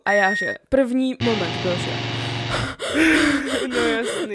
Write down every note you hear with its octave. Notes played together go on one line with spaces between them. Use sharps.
A#6
A#2 C#3